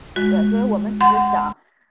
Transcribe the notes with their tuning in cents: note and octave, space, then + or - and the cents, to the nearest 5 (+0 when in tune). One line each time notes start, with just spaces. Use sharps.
G#3 +5 F#4 +0
F#5 +5 C6 -40